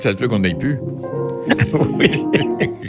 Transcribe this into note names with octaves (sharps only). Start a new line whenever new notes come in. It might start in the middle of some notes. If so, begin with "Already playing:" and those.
Already playing: C5
C#3 F#3 C4
C#3 F#3 C4 C5
C#3 F3 C4
C5
C#3 F3 C4 A#4
C3 D#3 G#3 C4
C3 D#3 G#3 C4 G#4
F4
A#2 F#3 A#3 D#4
D#4
A#2 F#3 A#3 F4
F#4
F4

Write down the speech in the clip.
ça se peut qu'on n'aille plus. oui.